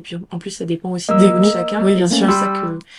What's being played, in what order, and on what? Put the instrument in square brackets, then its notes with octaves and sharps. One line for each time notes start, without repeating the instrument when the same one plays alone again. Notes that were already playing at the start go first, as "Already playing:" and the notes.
[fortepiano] A#3 [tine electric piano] D#5 E6
[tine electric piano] A3 A#3 C#4
[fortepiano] G3 B5 C6 [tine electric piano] E6